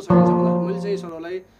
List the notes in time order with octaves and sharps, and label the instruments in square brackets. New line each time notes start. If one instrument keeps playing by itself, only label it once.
[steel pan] F3 A#3